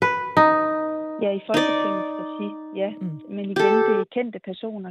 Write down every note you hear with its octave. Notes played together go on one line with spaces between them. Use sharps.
B4
D#4
D#4 D5
G4 A4